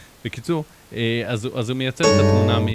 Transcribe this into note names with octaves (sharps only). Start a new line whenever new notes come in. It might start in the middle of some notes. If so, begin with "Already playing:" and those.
G2 G#3 D#4 A4 C#5 C#6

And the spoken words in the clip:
בקיצור, אז, אז הוא מייצר את התמונה